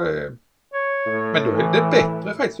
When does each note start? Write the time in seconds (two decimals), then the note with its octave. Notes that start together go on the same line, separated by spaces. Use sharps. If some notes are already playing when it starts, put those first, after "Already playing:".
0.74 C#5
1.06 A2
1.51 E3